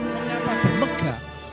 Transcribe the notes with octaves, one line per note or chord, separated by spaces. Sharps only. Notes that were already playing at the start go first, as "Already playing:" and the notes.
Already playing: E3 A#3 D4
E4